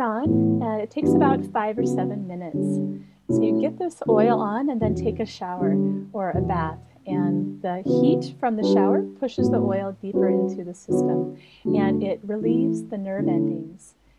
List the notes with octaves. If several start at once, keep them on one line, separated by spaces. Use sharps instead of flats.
A2 E3 B3
G2 E3 G3 B3 F#4
C#3 F#3 B3
D3 G3 C#4
B2 A3 C#4 E4
D3 A3 C#4 F#4 B4
E2 B2 F#3 C#4
D3 G3 C#4
E2 B2 F#3
D3 G3 D4
C#3 E3 B3 F#4 B4
G3 D4 G4 B4
A2 F#3 B3
G3 C#4 F#4 B4
D3 F#3 B3 F#4 C#5
G2 D3 F#3 A3
E3 A3 E4
D3 A3 C#4 E4